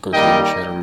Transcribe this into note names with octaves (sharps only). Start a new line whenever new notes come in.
D#3 G3 A#3 D#5 G5